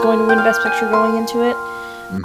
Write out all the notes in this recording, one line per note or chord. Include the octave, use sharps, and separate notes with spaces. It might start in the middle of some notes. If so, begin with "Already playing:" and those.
Already playing: A#3 F4 G#5
G5
F5
G#5
C6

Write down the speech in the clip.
going to win best picture going into it mm-hmm.